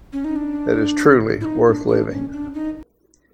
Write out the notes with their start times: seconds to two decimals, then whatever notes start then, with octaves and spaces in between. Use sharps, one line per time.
0.13 C#4
0.24 D#4
0.36 D4
1.41 E4
1.45 D#4
1.67 D4
1.88 D4
2.11 C#4
2.32 D4
2.54 D#4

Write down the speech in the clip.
that is truly worth living.